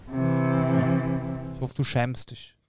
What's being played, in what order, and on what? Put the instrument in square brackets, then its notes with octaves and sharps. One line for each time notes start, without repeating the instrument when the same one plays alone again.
[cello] C3 E3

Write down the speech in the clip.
Ja. Ich hoffe, du schämst dich.